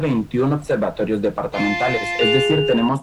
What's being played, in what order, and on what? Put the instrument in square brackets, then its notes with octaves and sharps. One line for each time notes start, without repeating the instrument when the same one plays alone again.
[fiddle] F4 A5
[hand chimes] G#4 F#6 [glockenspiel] F7